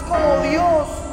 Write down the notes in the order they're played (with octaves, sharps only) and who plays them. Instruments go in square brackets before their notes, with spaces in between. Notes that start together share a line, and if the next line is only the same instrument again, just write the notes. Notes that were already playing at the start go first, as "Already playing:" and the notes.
[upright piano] F2 F3 D#4 D#5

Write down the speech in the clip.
como Dios